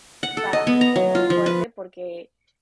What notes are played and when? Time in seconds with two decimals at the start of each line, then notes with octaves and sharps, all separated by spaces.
0.23 F#5
0.37 A4
0.53 D#5
0.67 B3
0.81 A#5
0.96 F#3
1.15 F4
1.30 F3
1.46 B4